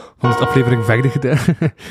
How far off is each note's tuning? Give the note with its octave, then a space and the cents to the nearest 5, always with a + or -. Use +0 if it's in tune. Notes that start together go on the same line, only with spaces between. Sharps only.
A#4 +15 F#5 -5 C#6 -40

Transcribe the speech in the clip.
van dit aflevering verder gedaan.